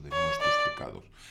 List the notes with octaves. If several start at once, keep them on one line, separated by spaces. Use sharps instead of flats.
C#5
D5